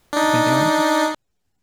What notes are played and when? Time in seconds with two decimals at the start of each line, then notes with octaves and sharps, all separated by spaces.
0.13 D4 D#4